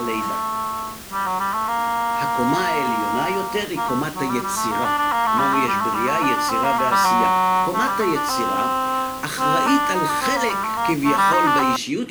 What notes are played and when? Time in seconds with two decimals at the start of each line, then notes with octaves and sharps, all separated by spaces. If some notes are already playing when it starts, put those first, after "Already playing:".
Already playing: A3
1.12 G3
1.26 F#3
1.40 G3
1.54 A3
1.67 A#3
3.76 A#3
3.87 A3
4.15 F#3
4.29 G3
4.43 G3
4.56 A3
4.70 A#3
4.85 D4
4.98 D4
5.12 A#3
5.26 A3
5.39 G3
5.53 A3
5.67 G3
5.81 A3
5.94 G3
6.08 A3
6.22 D4
6.36 D4
6.49 C4
6.63 A#3
6.77 A3
6.91 G3
7.05 F#3
7.74 A3
7.87 G3
8.01 A3
8.15 D4
8.29 C4
9.39 C4
9.66 D4
9.94 D#4
10.08 D4
10.22 C4
10.36 A#3
10.49 G3
10.64 A3
10.76 A#3
11.05 A3
11.18 G3
11.32 D#4
11.46 D4
11.60 C4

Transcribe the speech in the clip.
לידה. הקומה העליונה יותר היא קומת היצירה. אמרנו יש בריאה, יצירה ועשייה. קומת היצירה אחראית על חלק כביכול באישיות